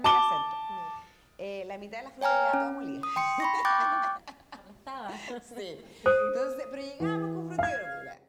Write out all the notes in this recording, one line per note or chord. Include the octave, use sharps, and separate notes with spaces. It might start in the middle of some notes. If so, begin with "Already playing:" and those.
A5 D6 G7
C#5 G5 G#5 A#5 F6
C#4
D#6
G5 C6 C#7
B5 C#6 A#6
G5 C#6 D6 F#6 G6 A6
C5 D#6
E3
F5 G#6